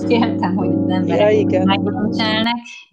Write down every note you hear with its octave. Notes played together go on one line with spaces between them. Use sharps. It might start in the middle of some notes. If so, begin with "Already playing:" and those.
Already playing: G#2 F#3 A#3 C#4
G#2 F#3 A#3 C#4
G#2 F#3 A#3 C#4
G#2 F#3 A#3 C#4